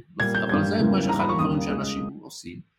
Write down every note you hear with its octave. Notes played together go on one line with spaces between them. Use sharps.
A#2 G3 A#3 G#6
G6
G2 G3 A#3 G#6
E2 C#3 E3 G3 A#3
G#2 G3 A#3 A#5
B5
C#6
D#2 C#3 G3 A#3 D#6
C#2 C#3 G#3